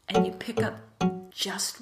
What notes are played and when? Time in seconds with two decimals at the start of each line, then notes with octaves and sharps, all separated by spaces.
0.15 F#3 A3 C#4 F#5
0.57 A2
1.01 F#3 C#4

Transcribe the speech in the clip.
and you pick up just